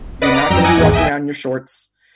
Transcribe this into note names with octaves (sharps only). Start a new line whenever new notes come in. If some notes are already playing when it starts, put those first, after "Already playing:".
B4 D5 D#5 F#5 D#6
A#5 D6
F#2 G5 A#5 E6
D#5 F#5 G#5 D6
B1 E2 G#2
D#5 E5 G5 G#5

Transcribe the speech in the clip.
you're not going to be walking around in your shorts